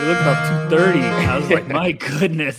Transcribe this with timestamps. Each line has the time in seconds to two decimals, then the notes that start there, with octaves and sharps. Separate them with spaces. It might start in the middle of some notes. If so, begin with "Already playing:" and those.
Already playing: A#3
0.18 D#3
0.64 F3
0.76 A#3
1.00 A#3
1.10 G#3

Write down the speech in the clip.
He looked about 230. I was like, my goodness.